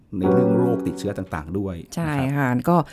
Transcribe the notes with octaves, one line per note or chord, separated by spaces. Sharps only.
F#3 C#4 G4 B4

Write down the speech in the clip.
ในเรื่องโรคติดเชื้อต่างๆ ด้วย ใช่นะครับค่ะก็